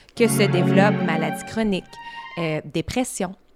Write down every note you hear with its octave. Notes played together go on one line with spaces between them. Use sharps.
C#3 F#3 A3 C#4 F5
F#5
G5
A#5
C6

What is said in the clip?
que se développe maladie chronique, euh, dépression,